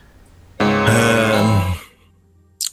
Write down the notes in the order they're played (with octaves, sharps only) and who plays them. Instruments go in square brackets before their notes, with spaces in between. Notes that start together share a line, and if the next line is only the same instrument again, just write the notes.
[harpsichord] C#2 C4 [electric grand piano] G#2 [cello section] C#5
[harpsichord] E3 C4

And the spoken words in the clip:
E,